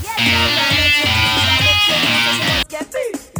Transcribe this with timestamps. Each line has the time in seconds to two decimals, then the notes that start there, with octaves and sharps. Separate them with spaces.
0.19 A#2
0.47 D4
0.59 C#4
0.73 D4
1.06 A2
1.44 C4
1.62 G#4
1.90 E2
2.07 A#2
2.42 F2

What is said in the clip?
Yes, Sandra mess with me. She a bub still too, so she must get beat.